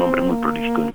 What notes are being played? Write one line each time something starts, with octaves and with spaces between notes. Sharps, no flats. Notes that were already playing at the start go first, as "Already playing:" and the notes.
Already playing: C4
A#3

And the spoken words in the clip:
hombre muy prolífico en